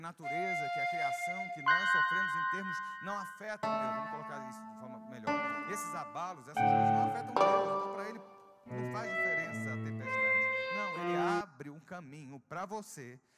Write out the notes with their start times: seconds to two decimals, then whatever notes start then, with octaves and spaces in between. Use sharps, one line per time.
0.23 F5
1.66 C6 F#6 G6 A#6
3.63 A3
5.27 D4
6.57 A2 D3 F#5 G5
7.36 G3 D5
8.68 B2
9.06 E5
9.48 A2
10.07 C5
10.53 C5
11.00 F3